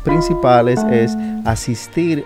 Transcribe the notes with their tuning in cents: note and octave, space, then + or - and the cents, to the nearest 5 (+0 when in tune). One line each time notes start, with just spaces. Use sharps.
F4 -5 D#5 +0 B5 +15
A3 -20 F#5 -10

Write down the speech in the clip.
principales es asistir